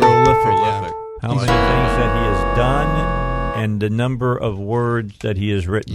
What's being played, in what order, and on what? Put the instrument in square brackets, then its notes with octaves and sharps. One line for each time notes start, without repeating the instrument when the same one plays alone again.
[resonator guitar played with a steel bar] A4
[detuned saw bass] F1 [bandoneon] E3 C#5 [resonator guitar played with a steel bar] A#3 B3 E4